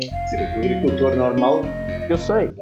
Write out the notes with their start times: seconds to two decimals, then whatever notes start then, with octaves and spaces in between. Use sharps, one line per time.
0.08 D#5
0.11 F1 F5
0.37 D#2
0.50 F5
0.63 F#3
0.81 D#5
0.87 F2 C#5
1.12 C3
1.37 C#4
1.53 C#5
1.63 F1 D#5
1.88 F2
2.01 D#5
2.09 F5
2.14 F1 D#5